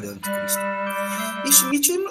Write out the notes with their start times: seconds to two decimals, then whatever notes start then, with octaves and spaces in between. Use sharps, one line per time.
0.23 G3 B5 F#6 B6
0.55 B5 E6 B6 E7
0.86 D6 G6 D7 G7
1.10 G3
1.18 A3 E6 G6 C7 G7
1.34 G3
1.50 F#3 D6 A6 C7